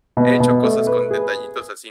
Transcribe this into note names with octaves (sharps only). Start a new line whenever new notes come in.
B2
B2
A3
B4
G#4